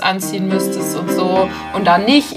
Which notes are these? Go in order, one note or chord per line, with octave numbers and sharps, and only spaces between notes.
D#3
G3 C4 E4
D#3
G3 C4 E4
D#2